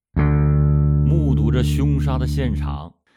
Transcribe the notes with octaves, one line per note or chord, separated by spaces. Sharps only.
D2 D3